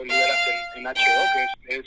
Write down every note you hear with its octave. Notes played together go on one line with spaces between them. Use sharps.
F5
G5